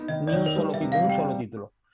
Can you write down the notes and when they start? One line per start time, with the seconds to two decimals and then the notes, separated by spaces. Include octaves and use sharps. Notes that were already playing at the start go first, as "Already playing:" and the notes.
Already playing: B3 D#4
0.08 D#3 D#5
0.27 D5
0.32 D#3 C#5
0.46 A#4
0.56 G3 B4
0.74 E5
0.81 C3
0.92 F5
1.05 G3 G5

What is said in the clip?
ni un solo, un solo título.